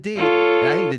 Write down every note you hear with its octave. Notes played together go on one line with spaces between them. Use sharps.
F4 A4 C#5